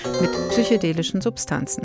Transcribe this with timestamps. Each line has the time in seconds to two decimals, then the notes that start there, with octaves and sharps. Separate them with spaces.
0.05 B2 C#5
0.14 C5
0.19 B2
0.24 A#4
0.34 F2 D5
0.50 G3
0.55 D5
0.65 C#5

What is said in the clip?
mit psychedelischen Substanzen.